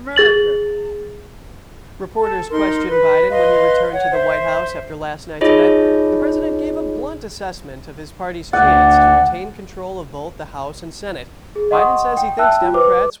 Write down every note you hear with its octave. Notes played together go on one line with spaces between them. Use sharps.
G#4 A6 F#7
A4
D#4 A#4 C6
B4
B4 D#5 F5 C6
C#5 F#5
C5 E5
D#4 F4 G#4 C#5 D#5
D2 D5 F#5
G#4
D#5 F#5 C6 C#6 D#6
G5
E5 G5 A5 E6 F#6
F4
B4 C5 D6